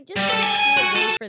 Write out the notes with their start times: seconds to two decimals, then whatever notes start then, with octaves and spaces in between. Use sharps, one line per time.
0.16 G3
0.29 A4
0.43 G#5
0.56 G#5
0.78 F#4
0.96 A4